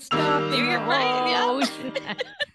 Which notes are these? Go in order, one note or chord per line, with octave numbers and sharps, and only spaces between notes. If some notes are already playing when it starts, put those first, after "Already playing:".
D#3 G3 A#3 E6 F7